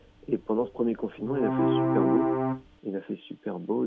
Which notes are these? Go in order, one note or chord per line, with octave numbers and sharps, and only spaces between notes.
C3
E4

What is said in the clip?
Et pendant ce premier confinement, il a fait super beau. Il a fait super beau.